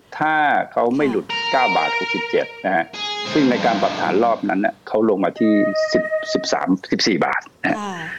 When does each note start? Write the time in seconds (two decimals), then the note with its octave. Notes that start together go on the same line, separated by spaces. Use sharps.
1.30 A#4
2.94 G#4
3.25 D2 C4
3.53 G2 F3
5.35 D#5